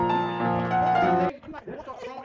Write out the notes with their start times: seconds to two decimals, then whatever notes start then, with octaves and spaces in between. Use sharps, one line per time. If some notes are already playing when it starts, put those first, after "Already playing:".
Already playing: A#2 F3 A#5
0.09 A5
0.40 A#2 F3
0.71 F#5
0.86 F#5
0.95 F5
1.02 F#2 F3 F#5